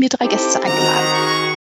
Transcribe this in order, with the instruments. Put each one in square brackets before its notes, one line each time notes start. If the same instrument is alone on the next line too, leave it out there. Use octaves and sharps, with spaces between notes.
[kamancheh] C4 A4 [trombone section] D#4 E4 G4
[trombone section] D#3 [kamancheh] C4 F#4 [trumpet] A#5
[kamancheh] F#4 G#4 [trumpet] C#6